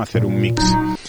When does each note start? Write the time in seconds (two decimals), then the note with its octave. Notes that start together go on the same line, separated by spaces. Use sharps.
0.15 A#2
0.57 F#3 D#4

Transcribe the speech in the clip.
Hacer un mix.